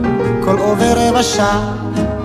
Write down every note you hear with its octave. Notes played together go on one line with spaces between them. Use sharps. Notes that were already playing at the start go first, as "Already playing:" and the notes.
C#2 C3 G3 G4
A#4
G#4
G2 F3 G#4
G4
F4
G4
G2 G3 A#4
A#4
G#2 G3 G#4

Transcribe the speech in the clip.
כל עובר ושב,